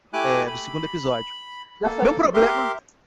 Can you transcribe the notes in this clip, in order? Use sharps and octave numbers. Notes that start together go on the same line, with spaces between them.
A3 E4 G4 G#5 D6 F#6
B5
A#3 A4
G4 A#4 E5 C6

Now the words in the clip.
é, do segundo episódio. Meu problema.